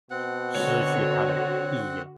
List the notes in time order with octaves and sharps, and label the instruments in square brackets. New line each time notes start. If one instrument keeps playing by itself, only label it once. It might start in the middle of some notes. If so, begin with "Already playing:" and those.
[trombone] B2 [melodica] C4 F#5
[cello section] D3 F#4 [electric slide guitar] C#5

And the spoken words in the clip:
失去它的意义了。